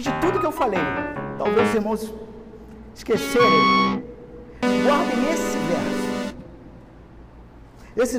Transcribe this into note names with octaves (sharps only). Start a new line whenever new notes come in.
D#2
B1
D#6
B5
F#2
D4
C#2
G#3
G#2
C#4
C3 G3 C#6
G3 G#3 B3 D4